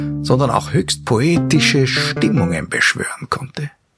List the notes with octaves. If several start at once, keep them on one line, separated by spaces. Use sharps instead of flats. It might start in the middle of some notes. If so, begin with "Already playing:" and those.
Already playing: D2 D3 D4
D2 C3 C4
A#3
D3
D3
E3